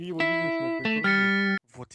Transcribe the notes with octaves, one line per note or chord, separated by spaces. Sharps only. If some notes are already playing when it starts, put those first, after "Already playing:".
E4 B6
A3
G3 F6 A6 C#7